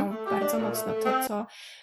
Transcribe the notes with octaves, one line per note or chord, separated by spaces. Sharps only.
A3
G4
D4
A#2
A3
A3
C4